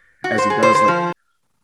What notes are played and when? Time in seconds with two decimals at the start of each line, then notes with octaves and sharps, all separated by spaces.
0.24 F#4
0.38 C5
0.50 G#4
0.63 C5
0.75 C5
0.88 F3